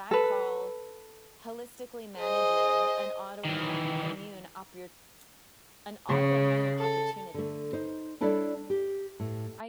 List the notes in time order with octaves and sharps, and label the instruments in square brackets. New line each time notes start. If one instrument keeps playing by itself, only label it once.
[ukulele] A4 B4
[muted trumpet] G#4 [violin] C5 D#5
[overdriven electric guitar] D#3 E3
[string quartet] C#3
A4
[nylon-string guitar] D3 A3
D#4 C5
G3 D4 E4 A4 C#5 D5
G4
A2